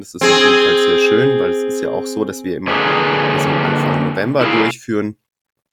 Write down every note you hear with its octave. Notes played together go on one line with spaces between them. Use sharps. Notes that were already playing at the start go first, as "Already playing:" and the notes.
C4 G#4
D3 A#3 C#4 G#4 B4
E4 G#4 A#4 F5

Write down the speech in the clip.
Das ist auf jeden Fall sehr schön, weil es ist ja auch so, dass wir immer das im Anfang November durchführen.